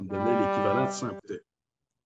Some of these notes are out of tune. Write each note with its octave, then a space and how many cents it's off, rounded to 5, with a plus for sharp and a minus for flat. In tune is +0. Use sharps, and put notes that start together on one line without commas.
G3 +10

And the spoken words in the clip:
me donnait l'équivalent de 100 bouteilles.